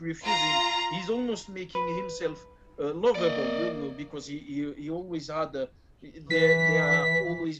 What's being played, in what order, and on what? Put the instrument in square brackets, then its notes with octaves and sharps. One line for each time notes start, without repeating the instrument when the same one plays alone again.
[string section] F4 A#5
[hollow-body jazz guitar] B4
[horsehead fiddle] A#3 [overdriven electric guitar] D5 D#5
[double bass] E3 [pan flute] B4 [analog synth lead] B6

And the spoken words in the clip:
refusing, he's almost making himself uh, lovable, you know, because he he, he always had uh, there there are always